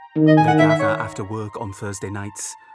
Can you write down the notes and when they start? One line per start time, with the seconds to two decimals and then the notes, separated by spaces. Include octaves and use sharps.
0.16 D#3
0.27 D#5
0.37 G#5
0.47 D#3 F#5
0.59 E5
0.69 E5
0.79 C#5